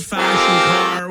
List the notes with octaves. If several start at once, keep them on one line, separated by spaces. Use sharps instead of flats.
G#3 C4 F4 G4 A4 A#4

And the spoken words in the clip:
fashioned car